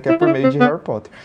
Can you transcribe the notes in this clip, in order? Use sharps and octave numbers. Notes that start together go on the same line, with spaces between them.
E4
F4
E4
C4
B3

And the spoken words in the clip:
que é por meio de Harry Potter.